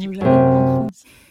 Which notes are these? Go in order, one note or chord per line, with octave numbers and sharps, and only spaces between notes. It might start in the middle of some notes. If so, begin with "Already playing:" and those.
F#2 C3